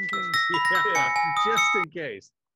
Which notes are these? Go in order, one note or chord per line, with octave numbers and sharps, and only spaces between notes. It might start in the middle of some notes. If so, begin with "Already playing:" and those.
Already playing: B6
E6
E6 A#6
B5
A#6
E6
G#5 C#7
G#5
D#6
E6 C#7